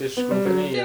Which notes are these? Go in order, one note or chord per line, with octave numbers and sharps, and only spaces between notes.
B3
G3
F#3